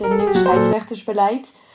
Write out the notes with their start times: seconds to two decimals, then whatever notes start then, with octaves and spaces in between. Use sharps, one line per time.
0.04 A#4
0.11 A4
0.19 G#4
0.27 G4
0.35 F#3 F#4
0.46 C5
0.51 A#2 A4